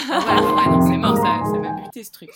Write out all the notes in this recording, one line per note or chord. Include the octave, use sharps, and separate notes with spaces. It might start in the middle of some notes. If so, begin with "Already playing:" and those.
C#6
D#2 D#3 G#3 C6
C6
C6
F2 C3 D#3
G#2 G3 A#3 D#6
A#5
C6
D#2 D#3 G#3 G#5
G#5
G5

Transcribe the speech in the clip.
Ah ouais, ouais, ouais, non, c'est mort. Ça, ça m'a buté ce truc.